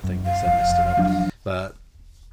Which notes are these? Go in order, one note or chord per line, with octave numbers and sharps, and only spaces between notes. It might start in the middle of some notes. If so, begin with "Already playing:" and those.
F#2
F5
F1 F2
F3 F#3 D4